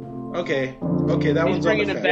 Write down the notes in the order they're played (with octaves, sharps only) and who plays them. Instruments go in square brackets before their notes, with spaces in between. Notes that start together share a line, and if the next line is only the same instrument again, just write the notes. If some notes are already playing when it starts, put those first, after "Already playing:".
Already playing: [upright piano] C3 A3 F4
F2 D3 F3 D4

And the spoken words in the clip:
Okay, okay, that He's one's on the bringing it back.